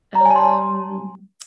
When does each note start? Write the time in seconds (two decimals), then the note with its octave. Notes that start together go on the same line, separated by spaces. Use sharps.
0.15 A#5
0.20 C#5
0.25 G#5
0.31 A5
0.36 C6